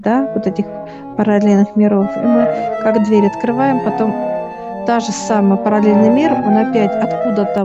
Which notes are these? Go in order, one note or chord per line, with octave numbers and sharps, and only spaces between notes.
A3
E3
E3
G#3
C#4
C#4
B2
G#3
C#4
G#3
G#3
C#4
C#4 E5
C#4
D#5
D#3
E5
A2 F5
A3
E5
A3
A2 A#5
A2
A5
E3
C#3
F3
C#3 A#5
B3 A5
G#3
F3
A#3
A#3
G3
A#3
C#4
G3
A#3
G3
C#4
G3 A#5
B2 A5
B2 A5
C4 G#5
E3 G#5
G5
C4
E3 F5
A3
E3
D#5
E3 E5
G#3
F5